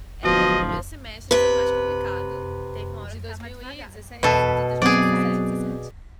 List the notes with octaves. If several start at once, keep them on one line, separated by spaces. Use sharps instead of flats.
D1 B2 F3 D#5
C3 B4
E2 B2 A4 B5
F#3 B3 C4 G#4 D5